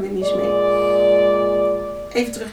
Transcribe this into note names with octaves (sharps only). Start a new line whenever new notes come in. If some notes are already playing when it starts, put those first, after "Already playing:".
A#2 G#3 D5